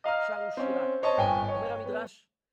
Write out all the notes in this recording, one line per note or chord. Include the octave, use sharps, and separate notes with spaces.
D#5 F5 A#5 F6
C4 C#4
C5 C#5 D#5 A5
G1 G5 G#5
C#5
B3